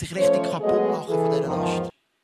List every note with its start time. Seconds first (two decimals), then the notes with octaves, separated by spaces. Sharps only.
0.16 F3 A3 C#4 C5 C#5
0.61 F#3 G#3 A3 B3 G#4 D#5
1.08 E3 G#4 A4
1.45 E2 G#2 D#3 F3